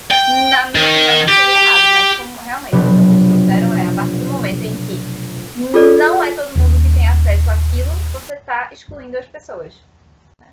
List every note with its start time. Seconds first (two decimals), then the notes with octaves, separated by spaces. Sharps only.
0.11 G5
0.75 D#3
1.28 G4
2.72 F1 B2 F#3 B3 D4 G4
5.74 F4 G#4 A4 D5
6.56 D#1 D#2